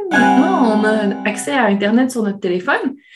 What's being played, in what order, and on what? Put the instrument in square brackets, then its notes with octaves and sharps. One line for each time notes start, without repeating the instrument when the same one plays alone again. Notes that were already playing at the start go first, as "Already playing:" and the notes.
[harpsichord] G3 C4 E4 [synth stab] F#5 G#5 F#6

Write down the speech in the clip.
Maintenant, on a accès à Internet sur notre téléphone,